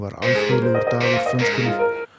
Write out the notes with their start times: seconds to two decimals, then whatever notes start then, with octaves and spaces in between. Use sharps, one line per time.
0.22 G#2 C5
0.35 G#4
0.49 A#4
0.62 C5
0.75 D#5
0.87 D#5
1.01 A#2 C5
1.13 F5
1.26 D#5
1.39 G#2 A#4
1.52 G#4
1.66 F4
1.79 A#4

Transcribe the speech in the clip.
var alþjóðlegur dagur frönskunar